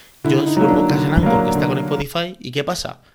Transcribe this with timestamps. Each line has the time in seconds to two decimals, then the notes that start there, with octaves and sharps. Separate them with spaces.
0.24 D3 E4
0.46 D#4
0.57 F#3 A#3
0.68 D4
0.90 D3
1.23 F#3 A#3
1.55 D3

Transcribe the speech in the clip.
yo subo el podcast en Anchor, que está con Spotify, ¿y qué pasa?